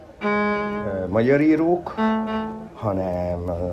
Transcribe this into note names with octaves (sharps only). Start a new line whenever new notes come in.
G#3
A3
A3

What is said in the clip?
magyar írók, hanem